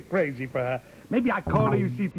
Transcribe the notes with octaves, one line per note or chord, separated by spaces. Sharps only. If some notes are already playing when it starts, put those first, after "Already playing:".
E2
D3
B2
C#3
B2